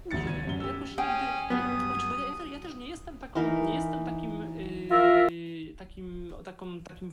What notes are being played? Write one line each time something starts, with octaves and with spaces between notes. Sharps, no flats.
E1 D2 G3 A6 C#7
G#6 D#7
F#2 G7
G4 E6
C#4 G#4 G5
G2 F#3 B3 D#6
E3 D#4 A#4
F4 A#4 E5